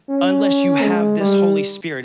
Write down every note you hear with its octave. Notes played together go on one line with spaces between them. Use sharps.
C#4
G#3
G3